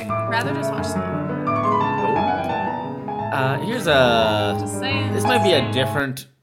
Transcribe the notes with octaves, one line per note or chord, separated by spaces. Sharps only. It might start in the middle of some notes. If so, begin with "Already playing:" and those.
Already playing: A3
A2 D6
G3
C#3
A3
F#2
F#3
D3
B3
A2 D6
C#6
G#3 C6
B5
C#3 A5
G3 A5
F#2 G#5
F#5
E3 G5
A#2 A5
B3 A#5
C#3
G#3
G#5
A2 A5
G#3 A#5
D3 A#5
A#3
E2
G#3 A5
G#2 A#5
G#3 G5
G2
G3
G#2
G#3
A2 G#5
A3
G#2
A3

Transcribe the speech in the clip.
Mhm. Rather just watch Silicon Valley. No. Uh, here's a. Just saying. This just might be a different